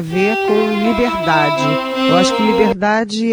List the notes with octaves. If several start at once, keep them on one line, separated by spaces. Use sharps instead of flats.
G4
F4
E4
E4
C4
C4
A#3